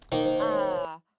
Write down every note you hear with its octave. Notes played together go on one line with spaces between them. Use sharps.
D#3 A#3 D#4 C5
C5
C#5
C#5